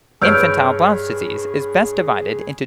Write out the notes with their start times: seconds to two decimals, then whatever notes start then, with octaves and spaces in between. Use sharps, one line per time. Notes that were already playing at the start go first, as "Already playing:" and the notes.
0.22 G2 G#4 B4 C#5 E6 F6 G6 D7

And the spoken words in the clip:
infantile Blount's disease is best divided into